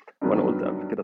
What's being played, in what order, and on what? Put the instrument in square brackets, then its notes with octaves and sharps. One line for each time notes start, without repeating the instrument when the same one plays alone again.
[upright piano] G2 D#3 F#3 B3